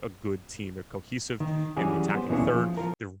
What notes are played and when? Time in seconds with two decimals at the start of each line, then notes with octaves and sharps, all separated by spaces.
1.40 D#3
1.77 E3 F#3 G3 C#4 F#4 G#4
2.14 B3 C5
2.29 B2 E3 A#3 C#4 D4 G#4
2.54 F3
2.77 F3 F4 A#4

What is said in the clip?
a good team. They're cohesive in the attacking third. They're